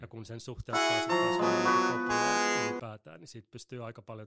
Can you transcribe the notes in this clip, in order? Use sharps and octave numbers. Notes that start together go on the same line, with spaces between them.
E4 F#4 G#4 F#5
F3 F#3 A#5
F#3 G#3 B3
F#4 B4
G#3 G#4